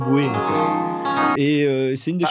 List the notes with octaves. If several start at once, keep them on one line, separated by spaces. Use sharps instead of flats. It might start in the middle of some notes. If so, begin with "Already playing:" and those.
Already playing: A#3 C#4
F#3
G#3
D#3
F3
C#4
B3 D#4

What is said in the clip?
bouée, en fait. Et euh, c'est une des ah.